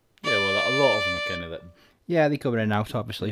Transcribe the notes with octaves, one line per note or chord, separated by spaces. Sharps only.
D5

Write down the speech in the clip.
Yeah, well, a lot of them are kind of that. Yeah, they come in and out, obviously.